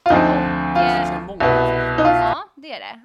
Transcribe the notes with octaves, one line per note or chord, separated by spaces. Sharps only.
F4
D2 D3 F3 C4 D#4
F4
C2 B2 B3
D#4
F4